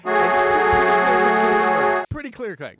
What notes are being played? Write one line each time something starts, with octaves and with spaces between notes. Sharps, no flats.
F#3 A3 F#4 G#4